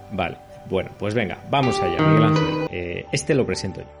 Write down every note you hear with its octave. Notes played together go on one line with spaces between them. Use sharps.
G4
D#3
B4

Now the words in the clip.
Vale. Bueno, pues venga, vamos allá, Miguel Ángel. Eh, este lo presento yo.